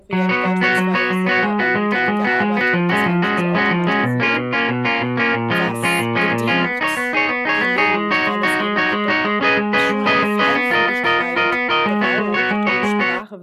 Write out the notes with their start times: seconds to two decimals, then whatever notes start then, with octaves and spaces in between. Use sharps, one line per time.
0.13 F#3
0.29 B3 F#4 C#5
0.45 F#3
0.61 B3 F#4 C#5
0.78 F#3
0.94 B3 F#4 C#5
1.10 F#3
1.26 B3 F#4 C#5
1.43 G#3
1.59 B3 F#4
1.75 G#3
1.92 B3 F#4
2.08 G#3
2.25 B3 F#4
2.40 G#3
2.57 B3 F#4
2.73 F3
2.89 G#3 C#4 F#4
3.06 F3
3.22 G#3 C#4 F#4
3.38 F3
3.55 G#3 C#4 F#4
3.71 F3
3.87 G#3 C#4 F#4
4.03 B2
4.20 A#3 C#4 F4
4.36 B2
4.53 A#3 C#4 F4
4.69 B2
4.85 A#3 C#4 F4
5.01 B2
5.17 A#3 C#4 F4
5.33 A#2
5.50 F3 G#3 C#4 F4
5.66 A#2
5.83 F3 G#3 C#4 F4
5.99 A#2
6.15 F3 G#3 C#4 F4
6.31 A#2
6.47 F3 G#3 C#4 F4
6.64 B3
6.81 D#4 G#4 C#5
6.97 B3
7.13 D#4 G#4 C#5
7.29 B3
7.45 D#4 G#4 C#5
7.61 B3
7.78 D#4 G#4 C#5
7.94 G#3
8.11 D#4 F#4 C#5
8.27 G#3
8.43 D#4 F#4 C#5
8.60 G#3
8.76 D#4 F#4 C#5
8.93 G#3
9.08 D#4 F#4 C#5
9.25 G#3
9.41 C#4 G#4 B4 D#5
9.57 G#3
9.73 C#4 G#4 B4 D#5
9.90 G#3
10.06 C#4 G#4 B4 D#5
10.22 G#3
10.39 C#4 G#4 B4 D#5
10.55 B3
10.71 F4 A#4 D#5
10.88 B3
11.04 F4 A#4 D#5
11.20 B3
11.36 F4 A#4 D#5
11.52 B3
11.69 F4 A#4 D#5
11.86 G#3
12.01 B3 F#4 C#5
12.18 G#3
12.34 B3 F#4 C#5
12.51 G#3
12.67 B3 F#4 C#5
12.83 G#3
12.99 B3 F#4 C#5